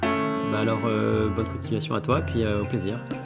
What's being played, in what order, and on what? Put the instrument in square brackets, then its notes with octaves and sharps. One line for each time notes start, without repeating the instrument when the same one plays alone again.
[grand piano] A3 C#4